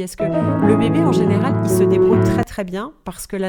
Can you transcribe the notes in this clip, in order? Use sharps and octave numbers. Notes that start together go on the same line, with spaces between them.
E3 E4 E5
D#4 D#5
A2
C#4 C#5
A2 G#4 G#5
E3
F#3
A2
A2
F#3
F#3
A2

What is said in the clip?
Est-ce que le bébé, en général, il se débrouille très très bien parce que la